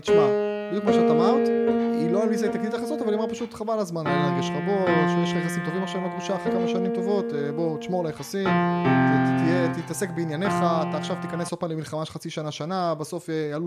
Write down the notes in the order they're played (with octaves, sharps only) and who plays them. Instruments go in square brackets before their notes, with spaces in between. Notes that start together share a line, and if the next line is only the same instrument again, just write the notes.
[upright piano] G#3
A#3
A#3
A#3
F3
F3
A#3
F3
C3
F3